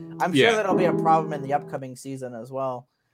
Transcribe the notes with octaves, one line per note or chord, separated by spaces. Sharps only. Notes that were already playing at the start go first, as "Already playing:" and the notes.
Already playing: E3
E3 G#3 E4 G4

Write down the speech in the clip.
I'm sure Yeah. that'll be a problem in the upcoming season as well.